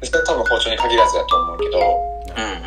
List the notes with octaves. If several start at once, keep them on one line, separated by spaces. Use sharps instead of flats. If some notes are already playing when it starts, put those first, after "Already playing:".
F#6
F#6
A#5
B5
D6
G#4
F5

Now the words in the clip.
それは多分包丁に限らずだと思うけど、